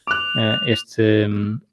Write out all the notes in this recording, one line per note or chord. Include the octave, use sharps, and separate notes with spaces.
D6 F#6 F7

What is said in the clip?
eh, este,